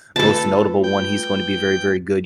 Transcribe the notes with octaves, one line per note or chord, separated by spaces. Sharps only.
A3 F4 A4 B4 A5
G5